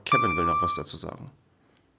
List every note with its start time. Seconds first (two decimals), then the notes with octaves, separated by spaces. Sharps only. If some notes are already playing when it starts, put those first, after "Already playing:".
0.12 D6